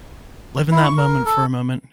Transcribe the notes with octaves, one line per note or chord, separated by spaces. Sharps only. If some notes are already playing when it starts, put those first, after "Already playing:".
E4
C#6
A#4
A4